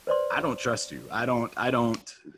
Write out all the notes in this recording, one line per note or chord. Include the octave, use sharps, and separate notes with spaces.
B4 C5 D5 C6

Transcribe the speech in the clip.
i don't trust you i don't i don't